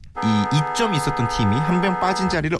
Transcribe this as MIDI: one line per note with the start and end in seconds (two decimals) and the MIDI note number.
0.16 2.33 59
0.16 2.33 63
0.16 2.33 68
0.16 2.33 69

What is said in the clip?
이 이점이 있었던 팀이 한명 빠진 자리를